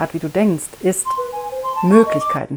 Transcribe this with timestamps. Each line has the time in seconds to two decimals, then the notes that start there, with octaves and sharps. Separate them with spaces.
1.05 C6
1.18 B4
1.33 G#5
1.51 C5
1.63 C6
1.76 A5
1.91 C#6
2.06 D#5
2.20 D6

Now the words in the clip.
Art, wie du denkst, ist Möglichkeiten